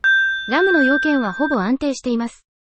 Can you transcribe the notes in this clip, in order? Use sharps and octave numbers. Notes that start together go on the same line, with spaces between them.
G6